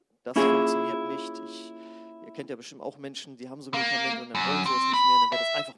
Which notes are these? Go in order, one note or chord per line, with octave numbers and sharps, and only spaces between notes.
A#3 C#4 E4 F4 G#4
A#3
F#2
C4
B5
E5